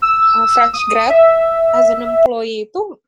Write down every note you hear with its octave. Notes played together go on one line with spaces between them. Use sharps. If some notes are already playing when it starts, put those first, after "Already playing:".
E6
D#6
E5